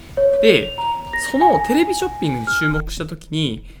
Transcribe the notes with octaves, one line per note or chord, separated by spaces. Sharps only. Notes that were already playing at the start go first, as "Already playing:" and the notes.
C#5
F7
A#5
A#6
G#5
F6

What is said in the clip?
で、そのテレビショッピングに注目した時に、